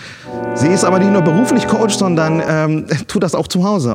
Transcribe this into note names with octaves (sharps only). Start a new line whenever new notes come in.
A#2 F#3 B3 D4
B2 G#3 B3
F#2 D#3 G#3 C#4 D#4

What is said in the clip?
Sie ist aber nicht nur beruflich Coach, sondern ähm, tut das auch zu Hause.